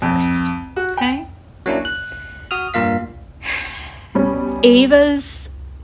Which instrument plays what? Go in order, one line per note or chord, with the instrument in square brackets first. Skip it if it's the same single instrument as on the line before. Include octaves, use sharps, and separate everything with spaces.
[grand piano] F2
F#4
G5
[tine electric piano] F#3 A#3 C#4 D4 E4
F#6
F#4 D#6 F6
G2 A#2 A#3 F4 F5 B6
[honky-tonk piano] B2 G3 C#4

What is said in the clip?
first. Okay? Ava's